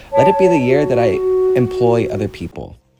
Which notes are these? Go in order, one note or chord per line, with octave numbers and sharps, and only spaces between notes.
C#5 A5
F#4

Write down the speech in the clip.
Let it be the year that I employ other people.